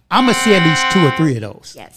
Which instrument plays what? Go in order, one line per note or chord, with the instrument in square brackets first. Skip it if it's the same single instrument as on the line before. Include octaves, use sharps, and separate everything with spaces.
[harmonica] C4 F#5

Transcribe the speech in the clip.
I'm gonna see at least two or three of those Yes.